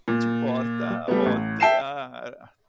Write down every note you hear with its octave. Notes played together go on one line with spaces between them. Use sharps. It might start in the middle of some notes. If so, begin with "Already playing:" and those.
A#2
G3 A3 B3
A1
E5 G5 A5 C7 E7